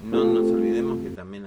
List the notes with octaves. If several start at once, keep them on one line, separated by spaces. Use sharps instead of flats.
A3 C4 F4 G4 A4